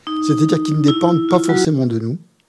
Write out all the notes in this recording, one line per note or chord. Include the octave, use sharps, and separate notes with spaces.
D#4
E4
F4
F#3 F#4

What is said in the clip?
c'est-à-dire qu'ils ne dépendent pas forcément de nous,